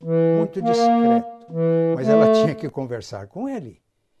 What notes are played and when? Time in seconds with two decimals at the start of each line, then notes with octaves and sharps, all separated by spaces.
0.03 E3
0.61 A#3
1.51 E3
2.03 A3